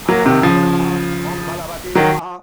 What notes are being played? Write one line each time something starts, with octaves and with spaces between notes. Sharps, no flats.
F#3 A#3
C3 D#3
C#3 F3
D#3 F#3